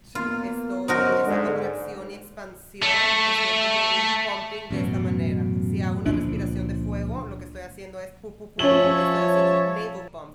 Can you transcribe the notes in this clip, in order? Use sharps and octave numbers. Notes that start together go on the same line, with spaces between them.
A#3 B3 F4
F#2 D#4 F#4 A#4 C5
G#2 D3 G#3
A3
A1 F#2 B2
C#2 A#2 F3 D4
F3 C#4 C#5 E5 A5 F#7